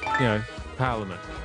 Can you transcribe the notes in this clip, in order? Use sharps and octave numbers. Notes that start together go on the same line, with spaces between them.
A5 E6 A6 B6 D7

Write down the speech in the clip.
you know, Parliament,